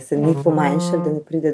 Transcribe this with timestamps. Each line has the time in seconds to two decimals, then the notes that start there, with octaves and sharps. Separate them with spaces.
0.22 D3
0.33 C#3
0.43 D3
0.54 F3